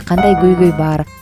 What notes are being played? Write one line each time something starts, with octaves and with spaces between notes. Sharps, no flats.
G#2 F#5
E3
G#2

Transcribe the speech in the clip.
Кандай көйгөй бар?